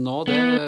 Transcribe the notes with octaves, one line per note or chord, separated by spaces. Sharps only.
B3